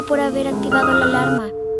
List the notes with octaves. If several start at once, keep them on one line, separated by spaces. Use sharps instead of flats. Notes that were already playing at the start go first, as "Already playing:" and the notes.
Already playing: D#6
A#3
F3
C#2
F2 F6
D#6
F3 F6
F#6
C#3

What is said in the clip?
por haber activado la alarma.